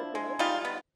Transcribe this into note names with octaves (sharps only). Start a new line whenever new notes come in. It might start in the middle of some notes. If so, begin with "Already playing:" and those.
Already playing: F3 D4 E4
G#3
G3 D#4 F4
B3